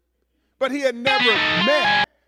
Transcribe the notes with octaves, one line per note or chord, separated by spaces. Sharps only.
G#4 G#5
B3
D#4 A4
F4
G3 G#5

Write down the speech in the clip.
But he had never met